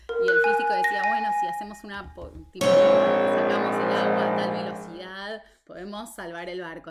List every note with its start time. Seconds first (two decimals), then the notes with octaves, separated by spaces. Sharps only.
0.09 A#4
0.28 F#6
0.44 G#5
0.84 A#6
1.04 G#5
2.61 A#1 G#2 C4 C#5